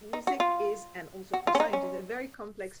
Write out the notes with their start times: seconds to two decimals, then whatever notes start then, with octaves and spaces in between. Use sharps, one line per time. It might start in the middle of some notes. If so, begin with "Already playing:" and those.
0.13 D#4
0.27 F#4
0.40 F4
1.34 F#4
1.47 F4
1.55 C#4
1.60 D#4
1.73 C#4